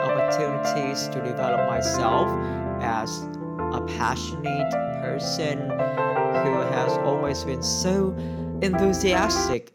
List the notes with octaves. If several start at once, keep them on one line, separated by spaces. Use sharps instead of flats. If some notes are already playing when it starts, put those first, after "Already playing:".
Already playing: D3 C5 E5
D4 D5
E5
D4 D5 F5
A3
A3 D5 F5
D4
D3
A4
G3 E5
F5
C3 C5 E5
E2 C5 E5
E4
C3 F4
G4
G3 F4 A4
E2
C3
G3
D4
E3
D4
E3
E2 F4 A4
E3
A3
E2
E3
C4 F5
E5
A3 D5 F5
C3
E3
C4
C3
C4
D5
D3 C5 E5
C4 A4 C5
C5
C4 G4 A#4
F3 C5 E5
E4 D5
C5
D3
A#4
E4 A4 C5
E4
E2
E3
A#3
E2
E2
E2
E2
E2
A#1 E4 G4
C4
F3 E4
F4
G4